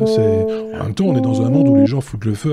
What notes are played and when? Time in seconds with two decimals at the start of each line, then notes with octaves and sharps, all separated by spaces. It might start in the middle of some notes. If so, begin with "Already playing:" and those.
Already playing: A3
1.07 C4
1.51 C#4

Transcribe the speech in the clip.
C'est en même temps on est dans un monde où les gens foutent le feu